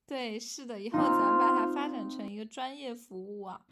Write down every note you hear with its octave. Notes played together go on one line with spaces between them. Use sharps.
C4 D#4 F4